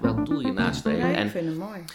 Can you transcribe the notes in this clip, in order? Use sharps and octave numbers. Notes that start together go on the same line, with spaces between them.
A#1 A2 C4
D4
D4
C4
D2 C3 A#3
A3
F3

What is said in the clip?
welk doel je nastreeft. Nee, ik en vind het mooi.